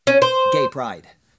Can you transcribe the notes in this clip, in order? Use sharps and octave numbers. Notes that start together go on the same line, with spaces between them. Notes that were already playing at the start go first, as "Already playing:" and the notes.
C#4
C5